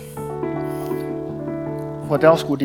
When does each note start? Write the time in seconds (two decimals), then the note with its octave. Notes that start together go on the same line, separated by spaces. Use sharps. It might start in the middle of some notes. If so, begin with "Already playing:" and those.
Already playing: D2 D3 B4
0.17 D2 A4
0.29 F#4
0.43 E4
0.53 D3 F#4
0.82 F#4
0.91 D3 E4
1.10 E4
1.29 D2
1.39 D4
1.48 E4
1.66 D3 A4
2.03 D2
2.16 F#4
2.28 A4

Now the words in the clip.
For der skulle